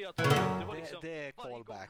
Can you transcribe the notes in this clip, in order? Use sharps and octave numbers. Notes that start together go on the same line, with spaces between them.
E3
C#3
D3
F#2